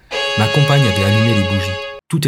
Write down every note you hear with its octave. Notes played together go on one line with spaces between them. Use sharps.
G#4 C#5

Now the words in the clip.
Ma compagne avait allumé les bougies. Tout